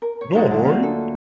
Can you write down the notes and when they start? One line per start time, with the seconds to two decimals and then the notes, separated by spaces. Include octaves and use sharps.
0.02 A#4
0.21 C#5
0.35 D2 G#2 F#3 D#4 F#5
0.51 D3
0.65 A#3 C#4 F4 F#4
0.83 A4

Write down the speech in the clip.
Neun.